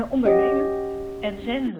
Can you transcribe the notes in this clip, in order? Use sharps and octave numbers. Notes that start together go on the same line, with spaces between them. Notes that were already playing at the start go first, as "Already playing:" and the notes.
C#4 F#4 G4 D#5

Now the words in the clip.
ondernemend. En zen